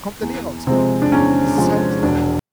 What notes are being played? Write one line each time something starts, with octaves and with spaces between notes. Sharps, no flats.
E2
C3 F3 G#3 C4
D4
E2 C#4
C3 F3 G#3
E1 D4